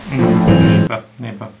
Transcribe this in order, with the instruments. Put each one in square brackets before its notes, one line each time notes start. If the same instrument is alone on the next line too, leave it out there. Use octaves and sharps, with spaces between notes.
[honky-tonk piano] A#1 A2 F3
[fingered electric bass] G#2 F#3 G#3 [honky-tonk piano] E3 C4